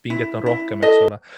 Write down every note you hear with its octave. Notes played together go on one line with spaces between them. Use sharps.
E4
E4
A4 D#5